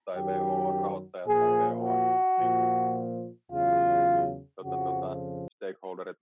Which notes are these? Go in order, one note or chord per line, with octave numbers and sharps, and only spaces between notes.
F#2 D#3 F#3 G4
A#2 F3 G#4
F#4
A#2 F3
E2 C#3 F#3 F4
F2 C#3 F3 F#4